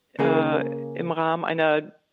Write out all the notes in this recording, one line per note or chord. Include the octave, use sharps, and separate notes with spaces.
C#3 A#3 G#4